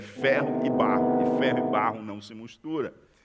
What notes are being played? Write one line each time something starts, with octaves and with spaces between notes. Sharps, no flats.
A2 C3 D#3 B3